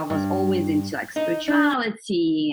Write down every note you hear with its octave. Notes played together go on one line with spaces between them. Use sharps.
G2
D#4
D4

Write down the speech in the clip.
I was always into like spirituality